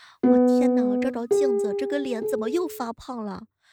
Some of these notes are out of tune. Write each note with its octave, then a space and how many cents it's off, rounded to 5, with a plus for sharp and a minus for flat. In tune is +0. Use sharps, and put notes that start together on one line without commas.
B3 +15
G4 +45
A4 -45